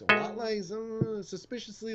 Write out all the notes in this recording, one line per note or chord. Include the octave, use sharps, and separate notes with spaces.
G#3 F#4 A4 D#5 E5